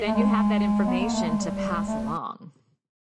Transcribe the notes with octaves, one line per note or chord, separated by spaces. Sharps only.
A3
G#3
B3
A#3
A3
G#3
G3
G3
G#3
A3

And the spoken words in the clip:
Then you have that information to pass along.